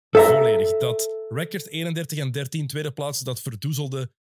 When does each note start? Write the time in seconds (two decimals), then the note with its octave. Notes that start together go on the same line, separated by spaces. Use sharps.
0.15 A4 E5 A#5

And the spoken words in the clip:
Mhm. Volledig. Dat record 31 en 13, tweede plaats, dat verdoezelde